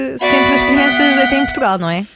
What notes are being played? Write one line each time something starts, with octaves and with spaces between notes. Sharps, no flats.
B3 F#4 D5 E5 B5
F#5 G5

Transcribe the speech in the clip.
sempre nas crianças, até em Portugal, não é?